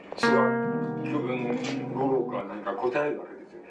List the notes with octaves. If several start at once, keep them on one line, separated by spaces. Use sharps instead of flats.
C3 A#3
D#3 G3 B3
C3
D#3 G3 B3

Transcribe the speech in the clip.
曽我五郎か何か答えるわけですよ。